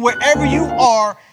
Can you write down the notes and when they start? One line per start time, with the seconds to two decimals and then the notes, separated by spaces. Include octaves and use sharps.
0.08 F#6
0.21 G#5
0.35 D2
0.52 F4
0.69 F5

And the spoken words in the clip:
wherever you are,